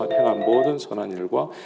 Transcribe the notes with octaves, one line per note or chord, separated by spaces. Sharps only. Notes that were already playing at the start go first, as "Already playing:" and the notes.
Already playing: E4 F4 A4 C5 F5
E5
F5
E5